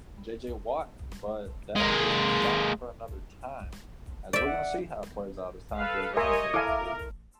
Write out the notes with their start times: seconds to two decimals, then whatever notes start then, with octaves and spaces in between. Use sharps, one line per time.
1.76 G#3 A#3
4.33 C5 D5 E5
4.45 F#5
5.77 A4 B4 F5
6.17 G4 A#4 C#5 D#5 E5 G#5 C6
6.54 E4 A4 A#4 E5 F5 G#5 D6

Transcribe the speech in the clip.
JJ Watt, but that is a song for another time. As we're going to see how it plays out as time goes on here in the league.